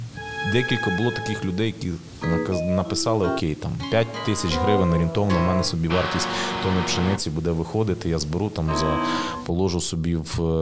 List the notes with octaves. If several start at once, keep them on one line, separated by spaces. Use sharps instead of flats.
A4 G#5
A#3 D#4 G#4 B4
D#5
E4
C#4 F4 G4 A#4 E5 G5
C#4 C6
G#3 A#3 B5
B3 A#4 C5
E3
G2 A#2 E4 C5 C#5
A#2 F#3
A2
D#3 B3 D#4 E4 C#5 A5 C6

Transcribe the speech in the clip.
декілька було таких людей, які написали: Окей, там 5 тисяч гривень орієнтовно, в мене собі вартість тони пшениці буде виходити. Я зберу там за положу собі в